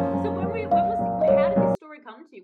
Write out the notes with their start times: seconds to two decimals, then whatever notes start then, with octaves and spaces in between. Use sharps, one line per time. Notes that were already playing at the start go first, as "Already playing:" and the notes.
Already playing: F#2 F3 A#3 C#4 F5
0.13 F#2
0.43 F3 A#3 C#4
0.71 C2 F5
0.99 A#2 F#3
1.21 D#5
1.28 C2 C#5
1.56 A#2 F#3